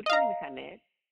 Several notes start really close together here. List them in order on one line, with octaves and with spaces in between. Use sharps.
D#5 F5 A#5